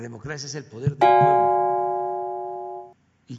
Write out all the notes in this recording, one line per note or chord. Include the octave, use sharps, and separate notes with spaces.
F#4 D5 F5 G#5